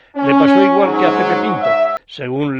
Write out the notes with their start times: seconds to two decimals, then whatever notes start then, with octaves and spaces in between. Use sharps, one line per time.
0.16 C#4
0.82 G#2 F#3
1.61 E5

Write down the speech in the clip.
Le pasó igual que a Pepe Pinto, según